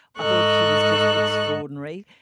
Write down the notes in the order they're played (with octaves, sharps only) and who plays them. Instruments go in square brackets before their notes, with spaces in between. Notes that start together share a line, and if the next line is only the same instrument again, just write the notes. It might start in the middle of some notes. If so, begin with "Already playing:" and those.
[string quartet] G#2 D#4 A4 C#6 F#6